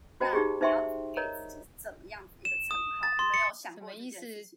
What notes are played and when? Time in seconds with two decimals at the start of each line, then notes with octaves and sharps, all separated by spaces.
0.20 F#4 C5 D#5 G5 A5 A#5
0.33 D#4 G4 G#4
0.61 D#4 C5 E5 G5 C6 C#6
1.17 A#4 C#5 D#5 A#5
2.45 E7
2.71 D#6
3.03 A6
3.19 C6
3.34 C#7